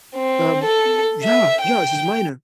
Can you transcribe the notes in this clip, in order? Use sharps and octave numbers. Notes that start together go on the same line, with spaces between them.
C4
A4
E5
G5